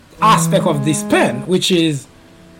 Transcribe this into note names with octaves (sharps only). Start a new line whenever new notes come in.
E3
G#3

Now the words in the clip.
aspect of this pen, which is